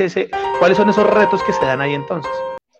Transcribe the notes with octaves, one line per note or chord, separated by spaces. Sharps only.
G4 G5
A#5
C5 C6
A#4 A#5
C5 C6
C6
A#4 A#5
C5 C6
A5
A#4 A#5
C5 C6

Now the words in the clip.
ese, cuáles son esos retos que se dan ahí entonces.